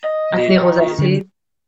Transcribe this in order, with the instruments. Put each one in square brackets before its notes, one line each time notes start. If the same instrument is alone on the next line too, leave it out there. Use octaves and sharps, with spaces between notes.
[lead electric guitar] D#5
D#3
[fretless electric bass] D3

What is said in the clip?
acné rosacée,